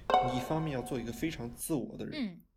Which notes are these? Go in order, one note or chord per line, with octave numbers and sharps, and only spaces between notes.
C5 F#5